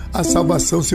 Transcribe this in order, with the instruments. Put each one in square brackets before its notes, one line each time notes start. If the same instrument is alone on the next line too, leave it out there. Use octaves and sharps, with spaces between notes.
[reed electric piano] C4 E4